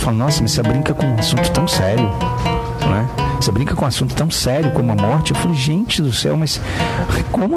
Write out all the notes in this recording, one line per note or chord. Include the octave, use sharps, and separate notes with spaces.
D3 E3
D#3
D#3
E3
F3
G3
D#3 F#3
E3 A#3
F3 B3
E3 A#3
D3 A#3
C#3 B3
D#3 C4
B3
A#3
E3 A#3
F3
E3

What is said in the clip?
falam, nossa, mas você brinca com um assunto tão sério. Né? Você brinca com um assunto tão sério como a morte. Eu falei, gente do céu, mas como